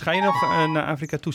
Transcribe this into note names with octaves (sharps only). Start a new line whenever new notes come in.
A#5
G#5
C#6
B5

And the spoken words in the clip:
Ga je nog uh, naar Afrika toe?